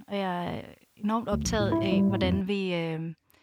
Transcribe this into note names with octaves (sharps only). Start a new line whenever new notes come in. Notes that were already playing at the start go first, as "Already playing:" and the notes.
D2
A#1
A2
E4
G3
A2
F2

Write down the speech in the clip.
Og jeg er enormt optaget af, hvordan vi, øh,